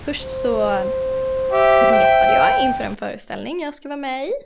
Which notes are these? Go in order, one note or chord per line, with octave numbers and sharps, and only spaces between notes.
C5
G4 E5
G5